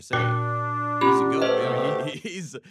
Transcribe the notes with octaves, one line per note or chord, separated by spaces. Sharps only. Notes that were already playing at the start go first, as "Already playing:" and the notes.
A#2 D4 F#4 G5
C#4 F4 G4 B5
F#3 A3 G4 B4 C5 D#5